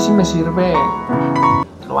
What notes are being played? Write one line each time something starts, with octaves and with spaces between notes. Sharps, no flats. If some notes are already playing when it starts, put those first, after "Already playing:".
Already playing: E3 G#3 B3 E4 B5
A#5 C#6
C#3 E3 B3
B5
A#5 C#6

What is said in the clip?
si me sirve, lo